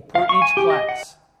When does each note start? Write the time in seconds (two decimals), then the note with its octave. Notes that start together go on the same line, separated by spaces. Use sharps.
0.15 F5
0.29 C#6
0.42 G#5
0.57 G4
0.70 D#5
0.89 F#5